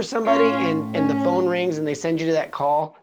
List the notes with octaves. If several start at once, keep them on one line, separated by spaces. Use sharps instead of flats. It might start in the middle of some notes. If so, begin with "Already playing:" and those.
A2 C#4 F4
C#4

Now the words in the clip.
somebody and, and the phone rings and they send you to that call,